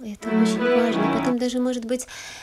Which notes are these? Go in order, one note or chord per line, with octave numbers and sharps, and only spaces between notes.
F#3 A3 E4
B3 E4 B4
D#3 F#3 C#4 E4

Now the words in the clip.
И это очень важно. И потом даже, может быть,